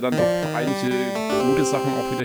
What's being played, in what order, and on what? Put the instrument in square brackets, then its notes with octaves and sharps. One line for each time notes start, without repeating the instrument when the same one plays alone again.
[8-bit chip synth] D#3
[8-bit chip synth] F3 [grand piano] D5
[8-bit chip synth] D#3
G3
G3
A3
[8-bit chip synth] D4 [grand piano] G4
[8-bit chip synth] C4
[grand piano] G4